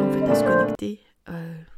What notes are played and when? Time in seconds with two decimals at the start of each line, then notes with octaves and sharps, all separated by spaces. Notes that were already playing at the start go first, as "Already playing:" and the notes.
Already playing: D3 G3 C4
0.21 D#5
0.28 A#2 A3 D4 D5
0.46 C5